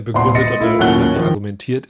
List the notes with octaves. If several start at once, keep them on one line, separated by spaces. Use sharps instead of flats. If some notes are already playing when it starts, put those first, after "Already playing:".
D#1 B3 D5 F#5 C6
D#5 A6 A#6 C#7
A3 E4 F4
D#2 F#3 C#4 F#5 F#6 G7
D#3 F3